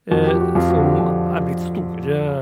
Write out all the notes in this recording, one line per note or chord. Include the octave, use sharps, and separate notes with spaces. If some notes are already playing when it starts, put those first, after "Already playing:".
F2 F#4
G4
F3
F#4
F2 F4
F#4
D3
G4
F2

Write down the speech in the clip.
som er blitt store,